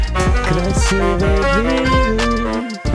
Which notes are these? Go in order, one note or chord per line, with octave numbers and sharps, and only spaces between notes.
F#3
B3
F#3
C4
A#4
F3
D#3
C#4
E3
C5
D5
A2